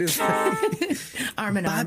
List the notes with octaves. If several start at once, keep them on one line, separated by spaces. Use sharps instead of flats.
G#3 C4 D#4 G4 A4